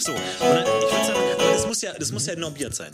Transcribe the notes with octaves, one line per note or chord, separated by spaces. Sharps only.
E5
F#2 F#5
E3 B3 E4 E5
A2 C#5
A3 C#4 E4 C#5
C#5
F#2 B4
E3 A3 C#4 E4 B4